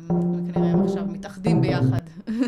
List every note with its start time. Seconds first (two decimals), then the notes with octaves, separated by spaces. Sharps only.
0.10 F3
0.56 F3
0.74 F3
0.78 G3
1.47 E3
1.57 C3
1.68 C3
1.80 A#2